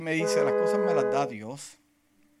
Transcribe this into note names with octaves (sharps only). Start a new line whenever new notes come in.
G#3 G#4 B4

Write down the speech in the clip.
me dice, las cosas me las da Dios.